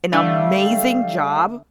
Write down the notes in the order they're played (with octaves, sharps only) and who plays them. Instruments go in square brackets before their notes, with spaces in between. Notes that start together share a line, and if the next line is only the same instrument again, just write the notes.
[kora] D3 [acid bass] G3 [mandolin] A3 [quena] F5